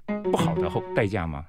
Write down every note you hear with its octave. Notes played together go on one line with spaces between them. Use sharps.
G#3
F#3
E3
F#3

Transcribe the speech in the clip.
不好的后代价吗？